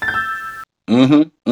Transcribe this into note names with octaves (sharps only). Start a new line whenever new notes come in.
A6
G6
E6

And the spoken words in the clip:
mm-hmm.